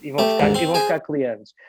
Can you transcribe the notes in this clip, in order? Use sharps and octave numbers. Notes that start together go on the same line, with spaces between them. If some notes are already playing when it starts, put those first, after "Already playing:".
A3 G4
D#2 G#2
C4 C6
G#4 C5 G#5